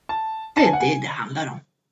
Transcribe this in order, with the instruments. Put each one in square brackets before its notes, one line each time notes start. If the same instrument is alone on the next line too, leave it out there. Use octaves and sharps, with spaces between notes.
[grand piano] A5
A5
G#5
F#5
G#5